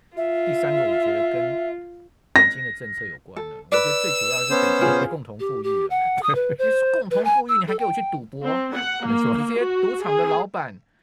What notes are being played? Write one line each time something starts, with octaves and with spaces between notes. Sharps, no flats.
F4 E5
A#6
A4
B4 D5 E6
B3 C#4 C5
F4 G#4
G4
G4
F#5
D#6
B4
C5
B4
G#5
E6
A4
G5
C4
F#5
A#3
F#4
G#4